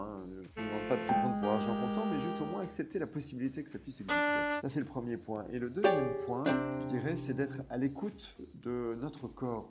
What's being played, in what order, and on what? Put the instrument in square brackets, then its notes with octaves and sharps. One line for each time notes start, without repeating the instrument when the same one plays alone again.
[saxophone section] F3 A3
[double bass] G#3 [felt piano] G5
[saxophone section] G4 A#4
[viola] D4
[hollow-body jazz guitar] G4 G#4 C#5 D5 G5
C3 A#3 C4 D4